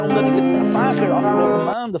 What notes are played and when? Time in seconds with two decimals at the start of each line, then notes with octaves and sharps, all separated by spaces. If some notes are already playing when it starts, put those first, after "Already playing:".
Already playing: D3
0.10 C4
0.33 F3
0.54 G#3
0.76 D3
0.98 C4
1.20 F#3 G#3
1.43 B3